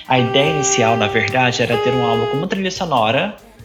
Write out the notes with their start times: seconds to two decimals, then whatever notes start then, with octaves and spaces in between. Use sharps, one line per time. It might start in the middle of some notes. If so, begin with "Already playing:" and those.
0.15 G4
1.71 G#4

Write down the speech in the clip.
A ideia inicial, na verdade, era ter um álbum com uma trilha sonora